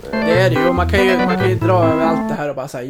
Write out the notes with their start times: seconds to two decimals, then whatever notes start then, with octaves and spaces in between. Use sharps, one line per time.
0.13 A3 C5
0.22 D5
0.31 A4 C5
0.35 B2
0.56 C4 G4 B4
0.77 E2
0.98 B3 B4 D5
1.08 C5 E5
1.19 F#3 B4 D5
1.29 A4 C5
1.40 A2 G4 B4
1.62 A2 E4
1.82 C4 E4
2.04 A3